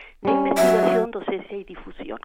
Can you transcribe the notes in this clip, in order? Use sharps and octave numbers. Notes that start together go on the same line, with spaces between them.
G3 C#4
F#3 E5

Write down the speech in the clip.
de investigación, docencia y difusión.